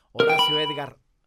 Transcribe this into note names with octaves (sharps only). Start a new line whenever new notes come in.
A#4
G5
B5